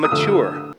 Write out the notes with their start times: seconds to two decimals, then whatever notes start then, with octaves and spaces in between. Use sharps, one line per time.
0.04 D#6
0.12 D3 F3 A3 E6